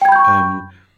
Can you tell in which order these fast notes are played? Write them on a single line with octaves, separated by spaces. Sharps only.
G5 G#6 B5 G6 C#6